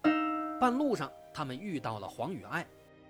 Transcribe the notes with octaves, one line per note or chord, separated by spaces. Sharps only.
D#4 F5 E6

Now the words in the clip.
半路上，他们遇到了黄雨爱。